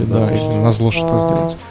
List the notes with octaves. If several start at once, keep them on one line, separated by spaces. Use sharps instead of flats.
D#3
E3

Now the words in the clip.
Тебе, да, или на зло что-то сделать.